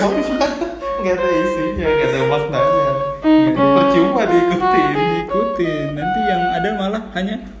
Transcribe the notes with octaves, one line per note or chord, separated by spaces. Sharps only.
D#5
C#5
C5
A#4
A#4
C#5
D#4
C#4
F4
F#4
G#4
C#5
D#5
F#5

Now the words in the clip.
apa nggak ada isinya nggak ada maknanya. Nggak ada. percuma diikutin. Diikutin. Nanti yang ada malah hanya